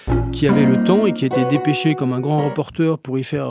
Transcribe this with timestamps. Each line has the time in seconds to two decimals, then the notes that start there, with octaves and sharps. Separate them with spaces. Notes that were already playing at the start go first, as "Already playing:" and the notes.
0.07 A1 A#2 C#4
0.49 F2 G3 A#3 D#4
1.31 F#4 B4 C#5
1.55 F#4
2.38 G3 A#4 C#5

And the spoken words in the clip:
qui avait le temps et qui était dépêché comme un grand reporter pour y faire